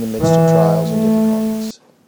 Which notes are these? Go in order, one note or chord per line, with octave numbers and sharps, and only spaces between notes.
E3
A3